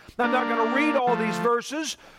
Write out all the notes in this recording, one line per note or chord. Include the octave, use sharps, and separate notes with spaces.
A#3 D4
F3 A3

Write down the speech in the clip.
I'm not going to read all these verses.